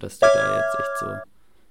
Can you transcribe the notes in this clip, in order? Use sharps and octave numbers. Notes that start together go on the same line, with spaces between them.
C#5 E5 D6 F6 G#6